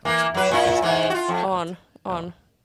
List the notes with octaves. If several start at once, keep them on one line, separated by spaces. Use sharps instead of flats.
E3 A#3
F#3 B4
A#2 E4
G#2 E3
F4 F#4
F2